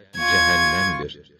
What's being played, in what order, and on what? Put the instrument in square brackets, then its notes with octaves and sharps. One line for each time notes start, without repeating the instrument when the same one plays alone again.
[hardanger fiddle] F4 C#6 [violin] G#6